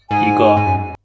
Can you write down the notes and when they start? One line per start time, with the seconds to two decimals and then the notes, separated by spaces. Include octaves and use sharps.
0.10 G#2 G#5
0.57 G#2
0.66 F#2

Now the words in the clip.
一个